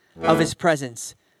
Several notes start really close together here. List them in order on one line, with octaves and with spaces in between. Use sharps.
E2 E3 A2